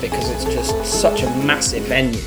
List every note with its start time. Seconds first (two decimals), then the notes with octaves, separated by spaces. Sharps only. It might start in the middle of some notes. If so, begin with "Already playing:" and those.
Already playing: F2
0.12 A3 G#4
0.24 A4
0.35 G#4
0.40 C4
0.46 A4
0.58 G#4
0.67 A3 A4
0.80 G#4
0.92 G#3 A4
1.04 G#4
1.14 A4
1.22 C4 G#4
1.40 E4
1.49 C4 F4
1.77 G#3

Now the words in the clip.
because it's just such a massive venue.